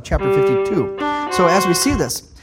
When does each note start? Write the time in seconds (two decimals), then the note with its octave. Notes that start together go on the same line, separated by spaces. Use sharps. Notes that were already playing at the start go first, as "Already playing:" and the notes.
0.18 G3
0.98 D4
1.29 F#4 C5